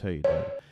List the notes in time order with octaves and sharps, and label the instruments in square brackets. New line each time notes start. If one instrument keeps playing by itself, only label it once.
[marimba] C#5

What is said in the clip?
höjder.